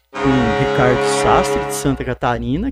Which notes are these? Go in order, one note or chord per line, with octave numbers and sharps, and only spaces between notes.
G#2 C#3